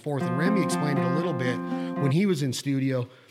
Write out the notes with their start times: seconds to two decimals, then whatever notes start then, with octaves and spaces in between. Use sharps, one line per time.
0.20 F3
0.45 C4
0.71 F3
0.96 F3
1.20 F3
1.46 C4
1.71 C4
1.96 F3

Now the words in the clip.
forth. And Remy explained it a little bit when he was in studio,